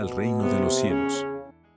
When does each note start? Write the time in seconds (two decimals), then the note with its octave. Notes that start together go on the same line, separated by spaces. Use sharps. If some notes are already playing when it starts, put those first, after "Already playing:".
Already playing: B2
0.42 C3 B3
0.89 C#3 C#4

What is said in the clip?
al reino de los cielos.